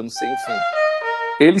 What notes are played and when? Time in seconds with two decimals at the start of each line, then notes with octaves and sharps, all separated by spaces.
0.17 G5
0.46 F5
0.75 D#5
1.04 A#4